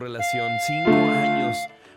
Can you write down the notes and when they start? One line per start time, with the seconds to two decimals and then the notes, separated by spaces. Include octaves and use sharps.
0.19 F5
0.85 D3 A3 F4